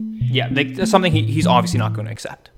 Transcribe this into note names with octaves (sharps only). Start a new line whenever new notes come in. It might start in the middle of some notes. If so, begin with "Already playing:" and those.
Already playing: A3
B2
C4
A3
A2
F3
A2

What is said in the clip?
Yeah, like, that's something he, he's obviously not going to accept.